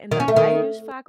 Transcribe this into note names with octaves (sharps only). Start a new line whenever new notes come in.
D#3
C#4
A3
D#3